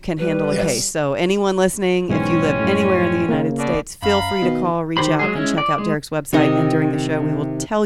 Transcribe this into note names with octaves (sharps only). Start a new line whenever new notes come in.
G3 B4
B1 G#2 E3 G3 G#3 C#4
F#2 A2
C#3 A#3
B2 D5
F#2 F5 A#5 B5
B2 D#3 D#5
D#3 G4 C5 B5
F#3 G#3 G#4
G#3 C#4 E4
D5
G#3
C3 D#3 D#5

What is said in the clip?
can handle a Yes. case. So, anyone listening, if you live anywhere in the United States, feel free to call, reach out, and check out Derek's website. And during the show, we will tell